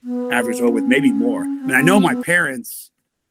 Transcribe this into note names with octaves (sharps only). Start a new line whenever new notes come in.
B3
C#4
C4
B3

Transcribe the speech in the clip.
it's over with, maybe more. I mean, I know my parents,